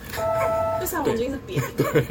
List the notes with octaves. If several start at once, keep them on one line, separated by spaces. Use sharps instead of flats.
G2 E5 F5 A5